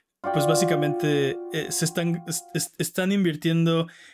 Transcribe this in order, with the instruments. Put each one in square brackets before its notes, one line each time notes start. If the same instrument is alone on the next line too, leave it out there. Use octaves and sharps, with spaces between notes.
[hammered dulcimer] F4 F#4 D5 G5